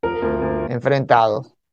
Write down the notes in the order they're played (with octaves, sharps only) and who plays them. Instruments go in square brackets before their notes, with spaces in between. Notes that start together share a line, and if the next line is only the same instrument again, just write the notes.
[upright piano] F3 [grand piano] A#4
[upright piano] D2
D2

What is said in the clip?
enfrentados.